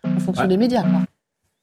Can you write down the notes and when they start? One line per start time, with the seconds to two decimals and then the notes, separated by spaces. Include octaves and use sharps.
0.04 D#3 F#3 B3
0.81 D#3 F#3 B3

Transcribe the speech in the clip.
en fonction des médias, quoi.